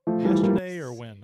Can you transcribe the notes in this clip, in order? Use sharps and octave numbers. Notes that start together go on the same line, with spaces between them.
F3 A3
E3 G3
G3 A#3